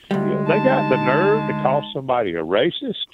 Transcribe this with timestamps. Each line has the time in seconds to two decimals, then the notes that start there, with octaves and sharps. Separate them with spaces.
0.11 D2 G3 G#3
0.43 D#4 A5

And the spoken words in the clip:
you know, they got the nerve to call somebody a racist.